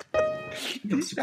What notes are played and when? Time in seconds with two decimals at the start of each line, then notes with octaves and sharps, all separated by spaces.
0.14 D#5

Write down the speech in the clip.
Det